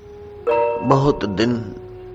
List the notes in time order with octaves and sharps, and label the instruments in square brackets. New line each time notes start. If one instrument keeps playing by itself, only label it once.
[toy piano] A#4 D5 A#5